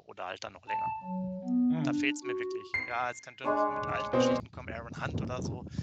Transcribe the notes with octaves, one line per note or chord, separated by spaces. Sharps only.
A5
F#3
B3
D4
F#4
C7
G#3 D4 C#5
B2 C4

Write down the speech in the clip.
Oder halt dann noch länger. Mhm. Da fehlt es mir wirklich. Ja, jetzt könnte noch mit alten Geschichten kommen, Aaron Hunt oder so,